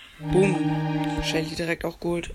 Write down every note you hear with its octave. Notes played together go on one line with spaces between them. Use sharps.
D#3 D4 G5 G#5 A#5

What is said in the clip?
Boom. Shelly direkt auch geholt.